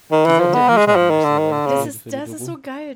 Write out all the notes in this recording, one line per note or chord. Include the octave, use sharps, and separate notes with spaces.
D#3
E3
F3
B3
A#3
G#3
G#3
F3
D#3
D3
D#3
D3
C#3